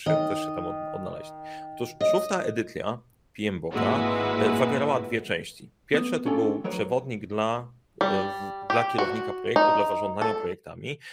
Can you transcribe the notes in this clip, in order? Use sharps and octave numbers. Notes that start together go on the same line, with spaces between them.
D#3 D#5
D#5
G#1 A#2 G#3 E4 F#4 B4
B3
C#4 D4 F4 G4 A4
F#3 A#4 B4 C#5
G3
G4
F#4
D#4
A4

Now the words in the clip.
się, też się tam odnaleźli. Otóż szósta edycja PMBOK-a e, zawierała dwie części. Pierwsze to był przewodnik dla dla kierownika projektu, dla zarządzania projektami,